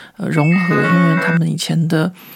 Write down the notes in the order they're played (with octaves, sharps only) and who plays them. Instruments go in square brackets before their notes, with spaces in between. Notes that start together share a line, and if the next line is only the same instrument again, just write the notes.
[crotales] C#7 E7
D#6 A#6 C7
[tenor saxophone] G#3 [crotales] F#6 E7
[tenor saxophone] C#4 [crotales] A#6
[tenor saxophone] E3 [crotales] G6 C7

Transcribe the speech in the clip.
呃融合，因为他们以前的